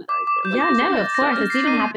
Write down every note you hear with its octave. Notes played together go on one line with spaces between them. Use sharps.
D6
D6
G6
A#6
G7
A6
A#6
F6
C7
D#7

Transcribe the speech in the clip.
like, yeah, no, of course, so, it's, it's, even so happened.